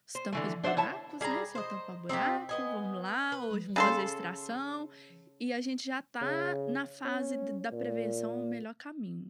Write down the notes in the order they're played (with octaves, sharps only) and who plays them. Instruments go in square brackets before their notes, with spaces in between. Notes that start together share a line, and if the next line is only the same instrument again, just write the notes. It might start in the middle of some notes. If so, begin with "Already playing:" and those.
[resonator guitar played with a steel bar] C5
D3 E3 A3
D4 C5 C#5 E5 F#5
E4 C#5 A5
[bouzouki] G3 G#4 G#5 A#5
C5 D#5
C4 D#4 F#4 G4
B3 D#5 G#5
B4
[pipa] C#3 A4 C6
[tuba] C#3
C#4
A#2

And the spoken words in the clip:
tampas buracos, né? Só tampar buraco, vamos lá, hoje uhum. fazer extração. E a gente já tá na fase da prevenção o melhor caminho.